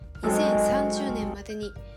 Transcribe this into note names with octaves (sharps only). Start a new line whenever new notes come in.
F#3 G#3 C4 C#4 D#4 A4